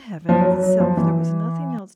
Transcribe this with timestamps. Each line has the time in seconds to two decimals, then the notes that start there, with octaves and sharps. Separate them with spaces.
0.29 F3
0.41 F#3
0.51 F#3
0.63 F#3
0.80 F3
0.97 E3